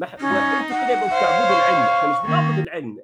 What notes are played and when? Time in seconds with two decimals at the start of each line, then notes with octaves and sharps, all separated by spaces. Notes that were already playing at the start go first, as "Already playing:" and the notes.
0.20 C#4 D#4
0.71 F#5
1.13 C5 C#5 F5
1.49 C#6
2.24 D#3 A#3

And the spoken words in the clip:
وانتوا كده يبقوا بتعبدوا العلم. إحنا مش بنعبد العلم